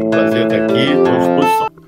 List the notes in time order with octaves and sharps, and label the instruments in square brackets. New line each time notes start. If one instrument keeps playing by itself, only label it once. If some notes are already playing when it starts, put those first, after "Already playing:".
Already playing: [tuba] A2
[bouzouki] E3
E3
E3
G3
[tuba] F2 [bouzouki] G4
[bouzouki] A2
F3
A4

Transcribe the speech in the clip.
Prazer estar aqui, estou à disposição.